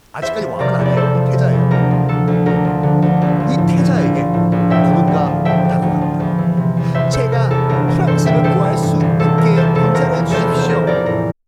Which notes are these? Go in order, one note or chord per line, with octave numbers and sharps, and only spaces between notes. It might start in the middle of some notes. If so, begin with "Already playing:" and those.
E2 C5 E5
F3
C3 A#4 D5
E2
D5
E2 A4 C5
F3
C3
E2
D2 A#4
F3
D3 A4
D2
D2 A#4
F3
D3
D2
A#1
F3
A2
A#1
A#1
F3
A2
A#1
E1 E5 G5
D3
D2
F3
E1 E5 G5
D3
D2
F3
E2
E3
C3
E2
E2 C5 E5
E3 A4 C5
C3 A#4
E2 A4
G1 A#4
E3 A#4
G2 A4 C5
G1 E5 G5
G1 A4 C5
E3
G2
G1
F1 A4
E3 A#4
E2 A4 C5
F1 A4
F1 A#4
E3
E2 A4 C5
F1
C5
A1 A#4
E3 A#4 D5
A2 A#4